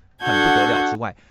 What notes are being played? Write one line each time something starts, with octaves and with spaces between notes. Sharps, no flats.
D4 F#4 A4 F#5 G6 G#6